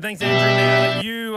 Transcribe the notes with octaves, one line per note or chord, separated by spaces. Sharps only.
B2 D4 G4 E5